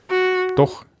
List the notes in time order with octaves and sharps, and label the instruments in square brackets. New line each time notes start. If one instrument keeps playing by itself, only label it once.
[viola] F#4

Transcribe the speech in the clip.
doch,